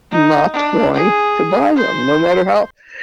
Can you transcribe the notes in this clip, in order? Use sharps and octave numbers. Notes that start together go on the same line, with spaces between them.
D#4
D4
G#4
C5